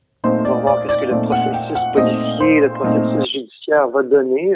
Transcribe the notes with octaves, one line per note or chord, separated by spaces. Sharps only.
A#2 A3 C4 D#4 C5
D5
D5
D5
A#2 A3 C4 D#4 D5
F#5
G5
F#5
A#2 A3 C4 D#4 D#5
C5
A#2 A3 C4 D#4